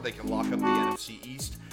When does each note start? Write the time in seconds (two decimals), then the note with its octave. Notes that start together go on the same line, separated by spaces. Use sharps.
0.22 G#1
0.62 D4 F#4